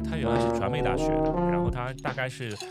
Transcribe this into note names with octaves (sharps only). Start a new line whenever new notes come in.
A#2
B2
D#3
F3